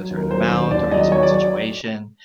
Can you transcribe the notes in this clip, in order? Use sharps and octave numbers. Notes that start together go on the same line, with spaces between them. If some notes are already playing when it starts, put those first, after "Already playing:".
Already playing: F#3
D#2
A#4
F#3 C5
D#2
D#2 D5
F#3 D#5
F#3 C#5
D5